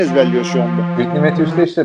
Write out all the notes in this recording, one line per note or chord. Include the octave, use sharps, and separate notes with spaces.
F3
D#3
E3